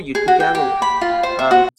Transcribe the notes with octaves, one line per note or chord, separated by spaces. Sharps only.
G#4
F#4
G5
G4
B5
F4
C5
E5
F#4